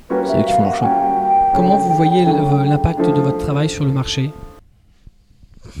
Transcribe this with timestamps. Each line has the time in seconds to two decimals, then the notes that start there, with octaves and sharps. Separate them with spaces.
0.10 G3 A#3 C#4 F#4 B4
0.28 E5
0.46 F5
0.64 F#5
0.82 G3 A#3 C#4 F#4 G5 G#5
1.53 C#3 F#3 A3 D4
2.25 C#3 F#3 A3 D4
2.97 F3 A3 D4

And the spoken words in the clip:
c'est eux qui font leur choix. Comment vous voyez l'impact de votre travail sur le marché?